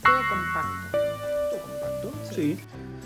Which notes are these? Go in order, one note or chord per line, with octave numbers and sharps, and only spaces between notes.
C#6 E6 F#6 A#6 C7
D5